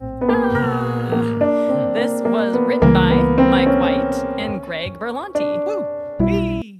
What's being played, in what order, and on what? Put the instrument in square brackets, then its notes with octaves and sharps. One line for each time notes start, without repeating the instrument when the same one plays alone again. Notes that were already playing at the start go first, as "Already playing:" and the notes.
Already playing: [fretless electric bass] A#1 A2 [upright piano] C4
[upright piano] B3
A#3
A#3
D4
C4
A#3
A#3
B3
[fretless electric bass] C#2 C#3 E3 G3 [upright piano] A#3
[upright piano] B3
C4
C#4
D4
[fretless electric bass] B1 B2 G3 [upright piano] E4